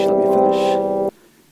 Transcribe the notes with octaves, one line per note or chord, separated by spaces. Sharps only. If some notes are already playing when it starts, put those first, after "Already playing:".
Already playing: E2 C3 G3
C4